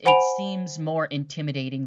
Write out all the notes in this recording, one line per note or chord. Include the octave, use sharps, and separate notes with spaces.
C5 F#5 G#5 B5 D7 F7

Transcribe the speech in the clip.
it seems more intimidating